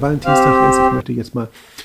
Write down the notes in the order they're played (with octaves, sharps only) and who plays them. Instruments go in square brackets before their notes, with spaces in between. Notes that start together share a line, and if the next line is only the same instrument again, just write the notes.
[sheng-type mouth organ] C4 G4 F5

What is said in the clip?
Valentinstag ist. Ich möchte jetzt mal